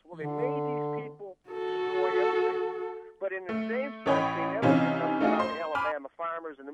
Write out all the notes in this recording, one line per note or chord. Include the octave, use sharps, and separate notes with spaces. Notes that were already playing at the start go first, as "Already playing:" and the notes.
D3
F#4 A4
A3
A1 E3 C#5 D#5 G5 B5
C3 E3 C#4 D#4 F4 C5
A3 D4 D#4 F4 F#4 G#4
C5 C6
G#5 B5 D6 F6